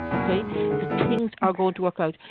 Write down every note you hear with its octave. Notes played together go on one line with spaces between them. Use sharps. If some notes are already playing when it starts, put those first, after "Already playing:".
Already playing: E2
B2 F#3 A#3 C#4
G#2
D#3 G#3
D3
G3 B3 E4 A4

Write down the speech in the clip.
Okay, the things are going to work out.